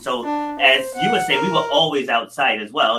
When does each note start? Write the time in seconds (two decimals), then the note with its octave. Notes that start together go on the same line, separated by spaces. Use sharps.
0.24 D4
0.61 C5
0.96 F#5
1.33 A#4